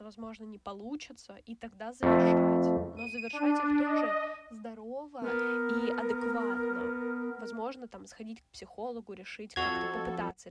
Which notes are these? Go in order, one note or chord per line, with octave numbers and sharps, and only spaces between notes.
F2 A3
D#7
D4
D#5
B3 A#4
F2 F#4 A4 G#6